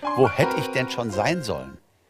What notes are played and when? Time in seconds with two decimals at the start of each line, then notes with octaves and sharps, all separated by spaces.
0.02 D4 G#5 C6
0.23 C#6 F6 F#6 D7
0.42 C4 F#4 A#4 B4
1.09 F4 C5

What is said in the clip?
Wo hätte ich denn schon sein sollen?